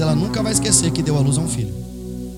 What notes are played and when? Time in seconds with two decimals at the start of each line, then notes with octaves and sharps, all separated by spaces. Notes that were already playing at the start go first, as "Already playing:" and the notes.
Already playing: A#2
0.08 B2 A#3
0.23 B2 B3
0.38 B2 C4
0.54 B2 C#4
0.68 B2 C4
0.83 B2
0.99 B2
1.13 B2
1.29 A#2
1.44 A#2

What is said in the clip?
ela nunca vai esquecer que deu a luz a um filho.